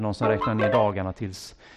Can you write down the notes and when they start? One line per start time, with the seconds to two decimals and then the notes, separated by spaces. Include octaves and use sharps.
0.23 D4 F#4 A4 D#5 G#5
0.41 B5 C6 D#6 E6
0.59 F#4 C5 E5
0.72 D5 D#5 A#5 C6